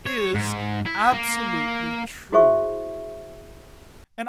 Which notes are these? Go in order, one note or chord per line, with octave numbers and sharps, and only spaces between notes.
C#5
G#2
E4
A#3
E4 F#4 G#4 C5 E5 C#6